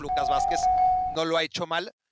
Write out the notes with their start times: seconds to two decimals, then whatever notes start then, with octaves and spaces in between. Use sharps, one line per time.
0.09 F#5
0.18 F5
0.28 F#5
0.38 G5
0.48 F5
0.63 F#5
0.78 F#5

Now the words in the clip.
Lucas Vázquez no lo ha hecho mal,